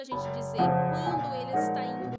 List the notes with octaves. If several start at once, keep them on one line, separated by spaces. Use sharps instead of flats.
F#1 B5
F2 C#3 F3 F#5
A#2 G#5
G#3 D#4 A#4 C#5 F#5
B2